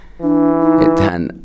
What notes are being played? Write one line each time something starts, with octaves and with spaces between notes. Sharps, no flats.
E3 D4
D#4